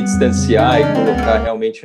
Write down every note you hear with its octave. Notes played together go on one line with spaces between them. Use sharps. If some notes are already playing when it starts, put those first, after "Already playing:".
Already playing: G3 B3
F2
C#3
D#4
E3
D4
C#4
G#3
C4
B3
C#2 A3
A#3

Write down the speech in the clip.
distanciar e colocar realmente